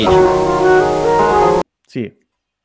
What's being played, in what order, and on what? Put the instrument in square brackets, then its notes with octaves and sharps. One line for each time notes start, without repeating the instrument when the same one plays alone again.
[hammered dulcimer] D#3 F#3 [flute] F#4
[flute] F4
F4
F#4
G#4
A#4
[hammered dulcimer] G#3
[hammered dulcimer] F#3 [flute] G#4
[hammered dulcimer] F3